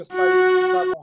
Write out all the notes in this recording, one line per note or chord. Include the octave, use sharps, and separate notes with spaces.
F#4